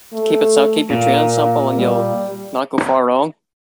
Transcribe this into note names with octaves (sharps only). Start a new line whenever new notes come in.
A3
A#2 A#3
G3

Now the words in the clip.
Keep it so keep your training simple, and you'll not go far wrong.